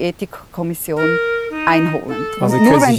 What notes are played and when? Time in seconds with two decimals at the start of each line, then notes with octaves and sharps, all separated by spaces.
0.96 A#4
1.50 D#4
2.08 A4
2.50 D#5 A#5